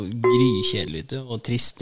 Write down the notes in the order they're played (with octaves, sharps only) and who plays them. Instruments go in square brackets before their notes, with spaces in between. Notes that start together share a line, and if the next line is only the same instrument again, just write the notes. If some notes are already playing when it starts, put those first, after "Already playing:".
[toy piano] F#4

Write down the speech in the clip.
grykjedelig ute og trist.